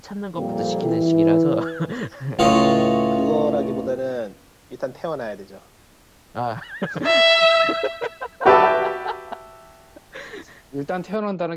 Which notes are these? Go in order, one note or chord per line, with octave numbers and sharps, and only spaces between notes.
F2 A#2 G3 A#3 C4
E3
C#2 A2 F4 C#5 D#5 F5
E5
F#4 G4 B4 E5 G5 A5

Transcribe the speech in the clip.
찾는 것부터 시키는 식이라서 그거라기보다는 일단 태어나야 되죠. 아 일단 태어난다는